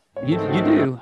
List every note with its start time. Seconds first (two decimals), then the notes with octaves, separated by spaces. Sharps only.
0.16 G#2 D#3 A3 C4 C#5
0.32 A4
0.48 F#4
0.63 E4